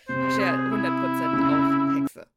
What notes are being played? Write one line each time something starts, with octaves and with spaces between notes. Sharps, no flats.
C3 C5
G#4
E4
C#3